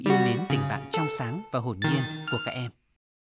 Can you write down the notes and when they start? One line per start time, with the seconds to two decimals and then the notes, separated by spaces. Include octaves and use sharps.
0.06 G3 F#4
0.50 C#3
0.94 A4
1.82 D#3 A6
2.28 F6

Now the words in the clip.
yêu mến tình bạn trong sáng và hồn nhiên của các em.